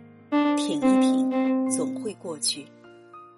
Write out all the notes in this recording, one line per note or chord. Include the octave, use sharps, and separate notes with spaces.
D4
C4
C4